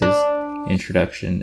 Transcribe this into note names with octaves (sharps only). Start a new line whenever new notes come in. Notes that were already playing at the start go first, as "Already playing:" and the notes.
D4